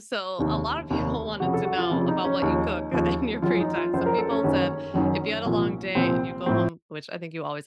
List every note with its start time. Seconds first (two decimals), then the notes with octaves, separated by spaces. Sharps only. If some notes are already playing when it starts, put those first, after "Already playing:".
0.39 F1 D#2 D#3
0.90 F1 D#2 D#3
1.40 F1 F2 C#3 F#4
1.53 A4
1.65 F#4
1.78 F4
1.91 F1 F2 C#3 F4
2.08 D#4
2.25 C#4
2.42 D#2 C#3 F3 D#4
2.92 D#2 C#3 F3
3.42 F#1 F#2 F3 F4
3.60 D#4
3.76 F4
3.93 F#1 F#2 F3 C5
4.06 A#4
4.18 A4
4.31 C#4
4.44 F#1 F#2 D#3 C#4
4.94 F#1 F#2 D#3
5.45 C2 A#2 F3
5.95 C2 A#2 F3 C4
6.46 A2 F3 C4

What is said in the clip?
So a lot of people wanted to know about what you cook in your free time. So people said if you had a long day and you go home, which I think you always